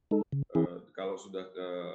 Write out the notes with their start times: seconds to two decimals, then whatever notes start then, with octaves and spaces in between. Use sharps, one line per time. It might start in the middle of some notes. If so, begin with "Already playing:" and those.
0.11 G#3 D#4 A4
0.33 C#3
0.55 E3 C4 E4 G#4